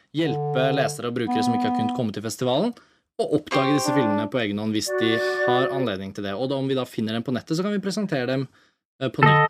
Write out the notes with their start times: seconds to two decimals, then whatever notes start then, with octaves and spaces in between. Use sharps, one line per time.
0.23 D3
1.28 B3
3.51 G4 C5 C#6
3.85 D4
4.85 F#4 D5
9.23 D3 A4 D#5